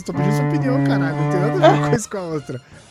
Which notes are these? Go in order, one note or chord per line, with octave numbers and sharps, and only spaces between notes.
D3
C#3
D3
D3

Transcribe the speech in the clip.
Eu tô pedindo sua opinião, caralho. Não tem nada a ver uma coisa com a outra.